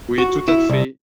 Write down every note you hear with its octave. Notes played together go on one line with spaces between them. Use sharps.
F#4
E4
C2